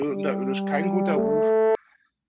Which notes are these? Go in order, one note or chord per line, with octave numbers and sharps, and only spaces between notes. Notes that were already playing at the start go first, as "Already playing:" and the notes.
G3
A3